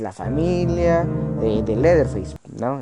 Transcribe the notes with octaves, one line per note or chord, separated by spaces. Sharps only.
C2 C3 A3
D2 C3 F3
D2 C3 D#3
C2 A#2 D3
D2 C3 D#3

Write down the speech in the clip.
la familia eh, de Leatherface, ¿no?